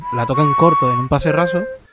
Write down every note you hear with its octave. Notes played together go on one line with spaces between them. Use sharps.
B5
C#6
C5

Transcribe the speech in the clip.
La toca en corto, en un pase raso,